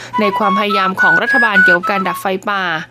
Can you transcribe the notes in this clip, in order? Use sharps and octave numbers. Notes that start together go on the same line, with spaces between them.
B5
C#6
B5
C#6
E6
F#6
G#6
F#6
E6
E6
C#6